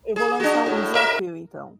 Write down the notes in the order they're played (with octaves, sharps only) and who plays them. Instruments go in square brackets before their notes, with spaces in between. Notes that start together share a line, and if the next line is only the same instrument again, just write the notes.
[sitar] G#4
D4 F#4
A2
A#4 E5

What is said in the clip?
Eu vou lançar um desafio, então.